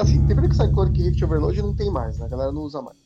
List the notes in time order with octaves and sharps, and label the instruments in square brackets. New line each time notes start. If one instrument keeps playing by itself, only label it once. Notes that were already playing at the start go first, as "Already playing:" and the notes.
[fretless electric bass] G1 C#2 A2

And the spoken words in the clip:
Assim, primeiro que Cyclonic Rift Overload não tem mais, né? A galera não usa mais.